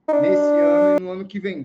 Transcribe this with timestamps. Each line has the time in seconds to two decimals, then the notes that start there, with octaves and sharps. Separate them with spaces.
0.08 D#4
0.13 D4